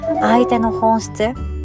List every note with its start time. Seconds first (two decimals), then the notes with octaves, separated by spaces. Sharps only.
0.02 E5
0.09 D#4
0.16 F#5
0.22 C5
0.29 F#4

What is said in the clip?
相手の本質